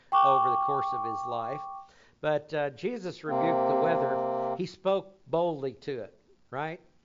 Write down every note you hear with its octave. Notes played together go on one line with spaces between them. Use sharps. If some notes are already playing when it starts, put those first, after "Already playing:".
G5 C#6 D6
C3 A#3 C4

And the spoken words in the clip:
over the course of his life. But uh, Jesus rebuked the weather. He spoke boldly to it, right?